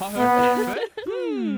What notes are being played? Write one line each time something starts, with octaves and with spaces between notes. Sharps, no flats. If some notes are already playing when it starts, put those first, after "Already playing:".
B3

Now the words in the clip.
Har hørt det før?